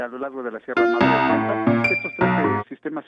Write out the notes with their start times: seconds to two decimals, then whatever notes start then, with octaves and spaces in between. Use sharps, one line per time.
0.77 F4
1.01 C2
1.29 A2
1.67 A#2
1.84 D7
2.21 B1
2.44 G#2